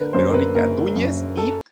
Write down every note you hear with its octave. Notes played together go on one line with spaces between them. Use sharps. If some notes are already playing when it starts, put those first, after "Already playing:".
Already playing: D3 A#4 B4
F#2 C5
A#4
B4
F#1 A#4
F#2
A4